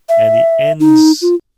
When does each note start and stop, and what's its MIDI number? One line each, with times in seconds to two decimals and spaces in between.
0.09 0.72 76
0.80 1.12 63
1.22 1.35 65